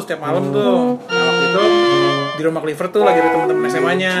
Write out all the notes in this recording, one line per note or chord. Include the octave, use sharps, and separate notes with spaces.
C#3
B3
F3 A#4 F6
G#3 F4 D5 C6
C#3
E4 B4 F#5 G#5
F#4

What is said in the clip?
setiap malam tuh. Nah waktu itu di rumah Clifford tuh lagi ada teman-teman SMA-nya